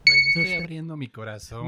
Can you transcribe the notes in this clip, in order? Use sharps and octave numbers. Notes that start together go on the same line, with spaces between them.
C#7